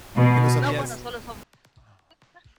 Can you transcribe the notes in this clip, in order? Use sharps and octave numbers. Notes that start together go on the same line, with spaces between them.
B2